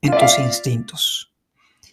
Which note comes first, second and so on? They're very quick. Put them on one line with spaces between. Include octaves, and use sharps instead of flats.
F4 D5 E5 F5